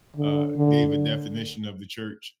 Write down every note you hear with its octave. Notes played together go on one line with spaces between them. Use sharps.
D3
D3